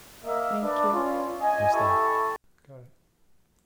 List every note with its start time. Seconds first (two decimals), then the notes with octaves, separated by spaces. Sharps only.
0.25 A#3 D#5 E5
0.61 D4 B4 D5
0.92 C#4 F4
1.39 D#5 G#5
1.72 E4 G4 A4 E5 A5 C#6